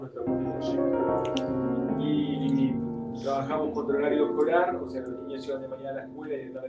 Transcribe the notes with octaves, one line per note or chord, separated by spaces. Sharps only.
F4
C2 C4 D#4
C4
C#4
D#4
C3 C#4 F4
C#5
C5
A#4
A4
C2 D#4 F#4
C4 D#4
C2
A#3 C#4
D#3 A3 C4
A3 C4
D#3
A#3 C#4
C2 A#3
C2
C#4
F2 A3 C4
A#3 C#4
C3 C4 D#4
F4 A4
F#3
F2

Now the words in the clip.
nuestro propio proyecto. Y trabajamos con horario escolar, o sea, los niños iban de mañana a la escuela y de tarde